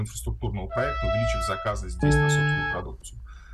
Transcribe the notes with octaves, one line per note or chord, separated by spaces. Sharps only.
E5
D3 A4 G#5